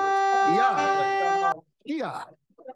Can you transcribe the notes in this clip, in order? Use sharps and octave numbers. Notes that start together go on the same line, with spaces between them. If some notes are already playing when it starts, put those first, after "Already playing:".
Already playing: G4
D4 G4